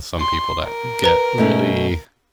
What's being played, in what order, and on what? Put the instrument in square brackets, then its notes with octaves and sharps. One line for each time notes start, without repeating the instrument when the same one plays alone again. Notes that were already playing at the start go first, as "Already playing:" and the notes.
[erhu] C6
A#4
[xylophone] B4 A#5
[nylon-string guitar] B2 A3 C#4